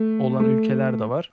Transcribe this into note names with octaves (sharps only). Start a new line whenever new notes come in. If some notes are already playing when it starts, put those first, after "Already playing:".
Already playing: A3
A3